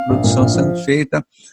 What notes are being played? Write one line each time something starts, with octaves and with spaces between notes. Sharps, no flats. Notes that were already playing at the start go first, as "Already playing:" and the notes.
Already playing: F5
A#1
A#2
A#1
F3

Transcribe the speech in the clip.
produção sendo feita,